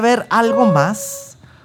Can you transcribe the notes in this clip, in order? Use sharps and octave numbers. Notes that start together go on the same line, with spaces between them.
C#5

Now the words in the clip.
ver algo más?